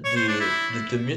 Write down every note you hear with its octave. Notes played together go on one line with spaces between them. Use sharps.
C#5
C5
D4
E4